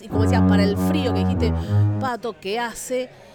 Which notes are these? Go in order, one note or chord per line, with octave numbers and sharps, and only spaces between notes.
F#2
F#2
E2
G#2